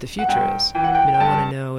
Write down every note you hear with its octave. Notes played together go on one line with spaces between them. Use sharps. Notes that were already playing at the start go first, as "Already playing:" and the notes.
F#5
G2 G5
E3 G5
F#5
G5
G5
G2 A5